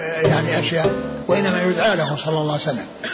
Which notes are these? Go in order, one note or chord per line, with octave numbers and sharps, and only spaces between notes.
A#2 D3 D#3 G3
D2 G3 B3 C4
C#3 G4 A4
A3